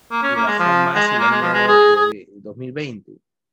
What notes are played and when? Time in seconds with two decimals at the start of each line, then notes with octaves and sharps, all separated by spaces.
0.11 A#3
0.23 C#4
0.35 A#3
0.47 G#3
0.59 F3
0.95 G#3
1.08 G#3
1.19 A#3
1.31 G#3
1.42 F3
1.53 G#3
1.68 G#4
1.97 G#4